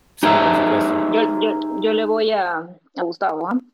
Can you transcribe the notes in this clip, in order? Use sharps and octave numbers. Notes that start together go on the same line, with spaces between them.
D#4 G4 G#4 A#4 C5 E5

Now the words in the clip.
Sí, por supuesto. Yo, yo, yo le voy a, a Gustavo, ¿ah?